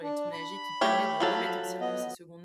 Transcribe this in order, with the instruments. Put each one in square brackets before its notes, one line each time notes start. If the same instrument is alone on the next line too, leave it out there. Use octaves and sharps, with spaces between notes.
[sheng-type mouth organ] D4
B5
[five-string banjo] A3 G4 C#5
F3 F#3 A4
[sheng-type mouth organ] B3 D#5